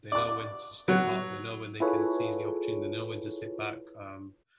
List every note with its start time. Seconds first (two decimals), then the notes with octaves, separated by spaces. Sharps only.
0.12 D5 D6
0.88 F#3
1.80 E4 F4 G#4 A4 B4 C#5